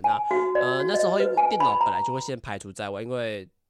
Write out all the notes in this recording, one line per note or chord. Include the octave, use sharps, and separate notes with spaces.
G#5
F#4
D5
F#4
D#5
B4
G#5
B5
A#5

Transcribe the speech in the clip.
那呃那时候因为电脑本来就会先排除在外，因为